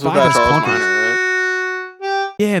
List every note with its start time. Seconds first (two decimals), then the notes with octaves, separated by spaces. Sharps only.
0.14 D#4
0.18 E4
0.65 F#4
2.02 G4